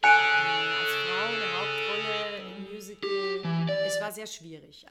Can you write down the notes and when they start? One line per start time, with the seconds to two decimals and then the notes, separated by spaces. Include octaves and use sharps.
0.04 G#4 A4 C#5 G#5 F#6 C#7 D7
3.03 G4
3.44 E3
3.69 D5